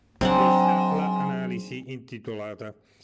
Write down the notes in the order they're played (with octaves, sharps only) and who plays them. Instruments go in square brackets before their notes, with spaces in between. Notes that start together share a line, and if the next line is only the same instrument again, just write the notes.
[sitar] G#2 [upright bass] F#3 [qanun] C4 D4 F#5